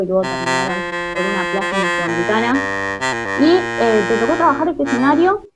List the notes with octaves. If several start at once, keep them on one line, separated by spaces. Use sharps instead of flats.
C3
C3
F3
F3
F3
F3
G3
F3
A#2
G2
C3
A#2
G2
A#2
A#2
C3
A#2